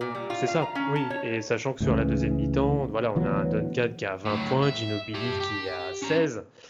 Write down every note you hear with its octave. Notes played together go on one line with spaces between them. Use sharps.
A#2
G3
F4
F5
A#5
C#4
A5
C#5
C#2 A2 C#3 E3
D2 E3 F#3 B3
A2 F#3
E5
G4 A5
G4
C#4 A#5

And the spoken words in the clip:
c'est ça, oui. Et sachant que sur la deuxième mi-temps, voilà, on a un Duncan qui a 20 points, Ginobili qui a 16,